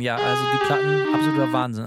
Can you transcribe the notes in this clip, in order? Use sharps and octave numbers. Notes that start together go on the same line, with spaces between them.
G#4
G4
D#4